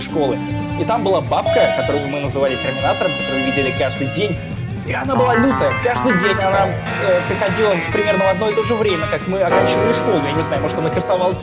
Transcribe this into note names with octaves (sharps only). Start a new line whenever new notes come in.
D4
D#4 E5 F#5
C#5 F5
A#2
A3
C3
C5
A5
B2
B3
A3
F#5
D#2
A3 A#3
E3
D#4
C#5
G#3
C3 B3 C4 D#4 F#4 A#4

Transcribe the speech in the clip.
школы. И там была бабка, которую мы называли Терминатором, которую видели каждый день. И она была лютая. Каждый день она э, приходила примерно в одно и то же время, как мы оканчивали школу. Я не знаю, может, она красовалась